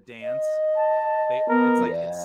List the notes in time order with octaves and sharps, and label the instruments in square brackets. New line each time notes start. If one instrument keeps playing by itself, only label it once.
[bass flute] D#5
[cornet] A5
[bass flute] B3 [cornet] A#4